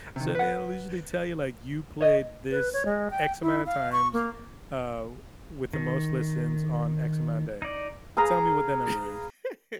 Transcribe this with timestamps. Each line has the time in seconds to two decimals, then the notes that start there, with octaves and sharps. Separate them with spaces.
0.16 C3 D#3
0.35 B4 F#5
2.01 C#5 D#5
2.51 B4
2.73 C#5
2.85 G#3
3.11 G5
3.42 E4
3.66 F5
3.92 C#6
4.13 A#3
5.73 D#3
7.62 D#4 D5
8.17 G#4 B4 F5 A#5